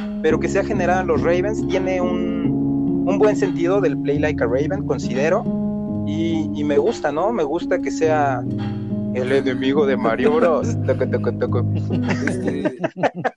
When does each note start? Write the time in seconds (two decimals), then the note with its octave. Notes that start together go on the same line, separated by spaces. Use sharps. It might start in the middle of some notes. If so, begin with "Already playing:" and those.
Already playing: G#3
0.30 C#2
0.73 C#2
1.15 C#2
1.59 C#3
2.02 A3
2.45 C#3
2.87 F3
3.31 D3
3.74 D3
4.16 F1
4.59 D3
5.03 G#3
5.46 G#3
5.88 G#2
6.31 D4
6.74 F4
7.17 F4
7.61 C#4
8.03 B2
8.46 G#2
8.90 G#3
9.33 C#4
9.75 G#3
10.19 B3
10.62 G#1
11.05 G#2
11.47 G#1
11.90 B3
12.33 F#3